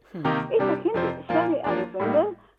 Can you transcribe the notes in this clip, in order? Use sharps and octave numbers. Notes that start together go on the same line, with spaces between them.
C3 D#3 A#3 D#4 G4
C3 G3 D4 G4
F2 C3 F3 C4
A#2 F3 A#3 F4
F3 A#3 D4
A2 G3 A#3 D#4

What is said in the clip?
Hmm. Esta gente sale a defender